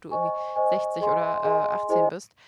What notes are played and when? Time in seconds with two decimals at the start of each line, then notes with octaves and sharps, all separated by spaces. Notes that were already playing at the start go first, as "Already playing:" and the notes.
0.11 C5 D#5 G#5 C#6
0.56 C5 D#5 G#5 C#6
1.00 G#4 D#5 G#5 C6
1.44 G#4 D#5 G#5 C6
1.89 E4 G#4 C5 D#5 G#5